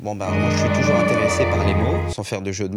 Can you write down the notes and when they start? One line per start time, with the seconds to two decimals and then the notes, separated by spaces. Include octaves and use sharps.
0.25 F#2 D#3 G#3 D4 D#5
0.70 D5
1.14 F2 D#3 G#3
1.58 G#4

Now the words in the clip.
Bon, ben, moi je suis toujours intéressé par les mots, sans faire de jeu de